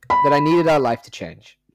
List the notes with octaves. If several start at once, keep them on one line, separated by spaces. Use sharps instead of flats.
B5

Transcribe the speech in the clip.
that I needed our life to change.